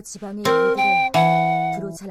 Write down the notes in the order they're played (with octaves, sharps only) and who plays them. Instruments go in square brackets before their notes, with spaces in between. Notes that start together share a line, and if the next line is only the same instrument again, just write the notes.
[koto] C4 [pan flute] A#4
[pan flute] G5
[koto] E3 [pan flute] F#5